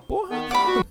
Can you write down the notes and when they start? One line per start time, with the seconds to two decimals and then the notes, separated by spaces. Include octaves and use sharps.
0.31 D#3 B3
0.51 C2 A3 F#5 B5 D6
0.66 F#4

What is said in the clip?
Porra!